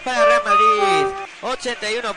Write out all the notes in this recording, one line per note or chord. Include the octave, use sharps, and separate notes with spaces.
D5
D#6
G4